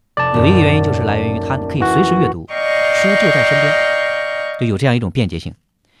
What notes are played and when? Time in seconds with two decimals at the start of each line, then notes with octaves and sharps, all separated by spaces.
0.17 F1 D5 A5
0.34 D#1 F#2
1.80 E3 F#4
2.54 D5 D#5 F5 G5 A#5 C#6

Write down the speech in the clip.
有一个原因，就是来源于她可以随时阅读，书就在身边，就有这样一种便捷性。